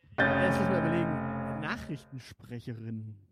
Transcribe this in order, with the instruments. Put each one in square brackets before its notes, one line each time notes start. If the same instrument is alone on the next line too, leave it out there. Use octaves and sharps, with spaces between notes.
[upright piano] F1 C#3 C#4 D#5 G6 A6